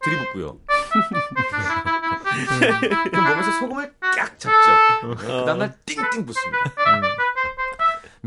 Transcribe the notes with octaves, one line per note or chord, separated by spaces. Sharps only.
C5
D5
E5
D5
C5
D4
D4
E4
E4
E4
G4
G4
G4
E4
E4
D4
E4
F#4
A4
A4
B4
C5
B4
D5
E5
D5
B4
C5
C5
E5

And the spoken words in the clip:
들이붓고요. 그럼 몸에서 소금을 깍 잡죠. 그 다음날 띵띵 붓습니다. 음.